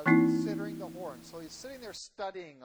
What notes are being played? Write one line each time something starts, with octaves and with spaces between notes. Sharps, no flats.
E3 A#3 C4 D#4 E4